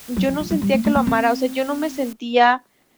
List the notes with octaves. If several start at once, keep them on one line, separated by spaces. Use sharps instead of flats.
F#3
F3
F3
F#3
G3
A3
A3
A#3
C4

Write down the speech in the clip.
Yo no sentía que lo amara, o sea, yo no me sentía